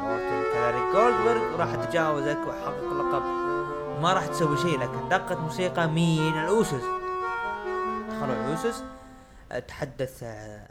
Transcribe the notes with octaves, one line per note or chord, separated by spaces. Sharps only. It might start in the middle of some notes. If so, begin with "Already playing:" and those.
Already playing: C#4
F#4
A4
F#4
F#4
A4
A#2
B3
A#2
E4
E4
E4
G3
B3
F4
C4
F4
D3
D3
C4
D3
F4
C3
C3
A#3
A#3
C3
C3
F3
F3
A#4
G#3
F#4
F#4
F#4
A#4
G#3
F#4
A3
A3
C4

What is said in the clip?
أورتن كذلك جولدبرغ وراح اتجاوزك واحقق لقب وما راح تسوي شيء لكن دقت موسيقى مين؟ الاوسس دخلوا الاوسس تحدث